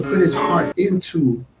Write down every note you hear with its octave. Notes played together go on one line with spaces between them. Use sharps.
C#3
F#3 A3 D4